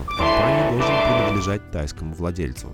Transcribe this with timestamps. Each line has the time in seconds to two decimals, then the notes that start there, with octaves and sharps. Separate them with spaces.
0.08 D6
0.19 G2 E3 A3 E4 C6
0.80 G2 E3 A3 E4 D6
0.88 C6
0.96 D6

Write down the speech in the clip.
от компании должен принадлежать тайскому владельцу.